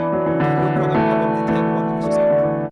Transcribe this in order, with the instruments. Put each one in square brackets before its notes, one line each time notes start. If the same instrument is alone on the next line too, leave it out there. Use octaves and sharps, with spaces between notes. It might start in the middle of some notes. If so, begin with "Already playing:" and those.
Already playing: [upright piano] E3 [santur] B3 D4 B4 D5
[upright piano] F#3
E3
D3
E3
D3 F#3
[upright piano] E3 A3 [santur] B3 F#4 A4 E5
[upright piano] E3 A3
[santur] D4 F#4 A4
[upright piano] D3
E3